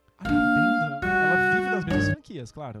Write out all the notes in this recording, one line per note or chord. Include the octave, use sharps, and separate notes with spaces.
A#3 D4 F5
G3 F#4
G2 D#3 C#5